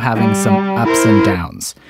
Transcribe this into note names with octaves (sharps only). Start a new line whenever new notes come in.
G3
E4 A#4 C5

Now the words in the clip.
having some ups and downs.